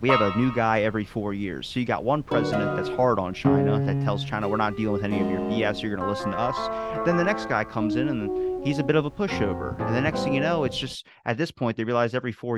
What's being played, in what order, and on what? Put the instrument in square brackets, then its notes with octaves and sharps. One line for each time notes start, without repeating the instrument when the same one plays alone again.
[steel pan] D#5 A#5 C6 C#6 E6
[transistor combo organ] D3 F#3 [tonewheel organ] D4 A#4 B4 [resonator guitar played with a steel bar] F#4
[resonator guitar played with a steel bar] B3 D#5 F5 [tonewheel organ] F#4
[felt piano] C#3
[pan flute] G4
[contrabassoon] F#2 [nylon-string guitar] G#3 F4 [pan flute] D#5
[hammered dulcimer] C4
F3
B5
A3
A2
G4
[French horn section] D#4
F#4
C#4
[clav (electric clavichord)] F2 C4 F#4 A#4
A2 F3 C4 G#4 D5 A5
G3 B3 C4 E4 B4 C5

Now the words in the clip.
We have a new guy every four years. So you got one president that's hard on China, that tells China, "We're not dealing with any of your BS. You're going to listen to us." Then the next guy comes in and he's a bit of a pushover. And the next thing you know, it's just at this point they realize every four